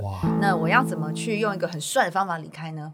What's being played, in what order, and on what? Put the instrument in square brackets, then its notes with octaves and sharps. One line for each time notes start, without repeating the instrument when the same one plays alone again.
[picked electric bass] E3 A3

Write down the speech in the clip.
哇，那我要怎么去用一个很帅的方法离开呢？